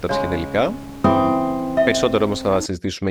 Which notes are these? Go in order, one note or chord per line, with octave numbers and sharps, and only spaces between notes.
C#3 G#3 C#5
E3 C4 E4 G#4 D#6
D#5 E5
D#4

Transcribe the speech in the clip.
τα ψυχεδελικά. Περισσότερο όμως θα συζητήσουμε